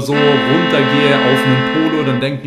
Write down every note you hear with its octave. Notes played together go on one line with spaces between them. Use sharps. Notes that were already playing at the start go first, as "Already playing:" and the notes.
A3 C4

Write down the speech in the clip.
so runtergehe auf einen Polo, dann denken